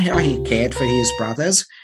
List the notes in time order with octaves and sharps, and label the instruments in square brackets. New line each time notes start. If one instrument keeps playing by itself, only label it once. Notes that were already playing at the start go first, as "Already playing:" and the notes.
[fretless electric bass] C#2 C3 [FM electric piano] F4 G4
[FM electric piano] B4 [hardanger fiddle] A#5